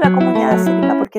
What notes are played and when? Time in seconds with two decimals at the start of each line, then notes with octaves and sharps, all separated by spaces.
0.04 F#3
0.21 E4
0.35 A3
0.51 F#3
0.66 E4
0.83 C#4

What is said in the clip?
la comunidad asiática, porque